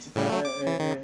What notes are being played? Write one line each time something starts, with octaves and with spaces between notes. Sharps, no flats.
A2 C#3 G3
F#3 A3
D6
E3
D#3